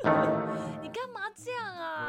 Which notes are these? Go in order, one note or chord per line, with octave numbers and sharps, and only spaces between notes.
A1 D#2 D#3 A3